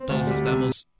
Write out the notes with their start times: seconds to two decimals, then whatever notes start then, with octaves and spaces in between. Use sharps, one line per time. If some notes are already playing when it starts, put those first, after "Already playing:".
Already playing: C4
0.09 D2
0.27 G3
0.45 C3